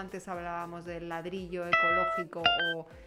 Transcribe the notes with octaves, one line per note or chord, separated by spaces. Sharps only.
E5
F5
G6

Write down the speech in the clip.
antes hablábamos del ladrillo ecológico o...